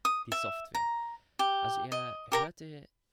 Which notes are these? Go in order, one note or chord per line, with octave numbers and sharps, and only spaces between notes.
D#6
E5
A#5
G4
D#5
G4 A#4 A#5